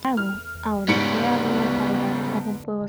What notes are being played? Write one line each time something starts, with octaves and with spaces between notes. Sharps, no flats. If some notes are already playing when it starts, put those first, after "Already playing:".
F6
G#2 C#3 G3 B3 C#7 D7